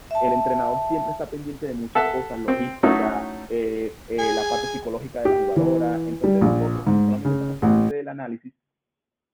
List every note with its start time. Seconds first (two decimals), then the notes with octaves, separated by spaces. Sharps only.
0.11 E5 A5
1.95 A4 E5 F#5 A5
2.48 C4
2.83 F#3 A3 C#4 D#4 E4 F#4
4.19 G#4 G#5
5.25 G4
5.56 E3
6.24 G3
6.41 A#1
6.87 G#2
7.25 C#3
7.62 A1